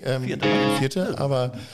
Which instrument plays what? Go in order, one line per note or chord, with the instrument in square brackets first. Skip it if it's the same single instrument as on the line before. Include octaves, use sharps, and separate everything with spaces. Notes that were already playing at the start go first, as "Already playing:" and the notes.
[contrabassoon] G#2 [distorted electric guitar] C#3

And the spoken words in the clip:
Ähm, vierte, ne? Vierte, aber.